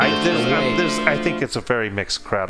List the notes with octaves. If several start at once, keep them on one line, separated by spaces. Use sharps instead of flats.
A3 D4 F4 F#4 C5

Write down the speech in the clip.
I, just the there's, way- um, there's, I think it's a very mixed crowd.